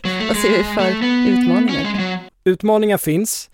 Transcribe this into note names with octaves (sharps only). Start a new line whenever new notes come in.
F#3
A3
G#3
A3
B3
C#4
G#3
G#3
F#3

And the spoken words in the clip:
Vad ser vi för utmaningar? Utmaningar finns.